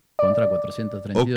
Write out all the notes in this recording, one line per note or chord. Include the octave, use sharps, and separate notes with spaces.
D5